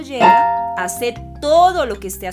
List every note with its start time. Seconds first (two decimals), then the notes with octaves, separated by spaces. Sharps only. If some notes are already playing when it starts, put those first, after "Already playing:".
0.20 F5 A5 A#5